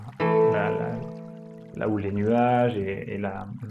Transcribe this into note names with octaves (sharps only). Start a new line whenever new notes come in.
E3 A3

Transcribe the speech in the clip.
Là, là, où les nuages et, et